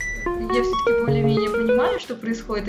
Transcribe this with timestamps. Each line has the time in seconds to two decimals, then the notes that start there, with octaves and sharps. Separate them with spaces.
0.01 B6
0.26 F4
0.50 F#4
0.73 C#6
0.87 A#4
1.08 C#3
1.24 C#3
1.37 G#4
1.54 A#4
1.69 B4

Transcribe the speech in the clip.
я все-таки более-менее понимаю, что происходит.